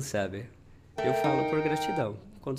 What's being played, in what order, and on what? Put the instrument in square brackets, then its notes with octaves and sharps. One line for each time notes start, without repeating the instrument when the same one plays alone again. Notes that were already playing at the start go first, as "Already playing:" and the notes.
[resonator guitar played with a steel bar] A3 [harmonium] A#4 G5
[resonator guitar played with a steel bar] D#4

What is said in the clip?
sabe? Eu falo por gratidão. Quando